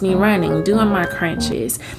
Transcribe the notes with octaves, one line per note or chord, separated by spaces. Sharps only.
C#2
F6
G#4
C#5
C#2
C#5
G6
G7
D#2